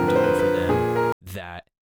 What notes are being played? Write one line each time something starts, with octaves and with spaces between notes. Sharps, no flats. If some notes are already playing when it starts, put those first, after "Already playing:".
Already playing: F2 D3 F3 A#4
B4
C5
B4
B4
A#2 F3 G#4
A#4